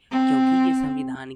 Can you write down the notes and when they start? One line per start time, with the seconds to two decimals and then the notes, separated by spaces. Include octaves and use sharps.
0.11 C4